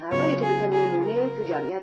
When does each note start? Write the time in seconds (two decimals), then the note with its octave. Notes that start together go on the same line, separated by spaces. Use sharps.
0.11 C#3 F#3 B3 F4 C#5
0.42 G#4
0.73 G#4
1.04 A#4